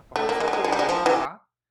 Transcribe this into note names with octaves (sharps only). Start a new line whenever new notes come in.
A3
A#3
G#3
A3
G#3
G#3
G3
G#3
F3
E3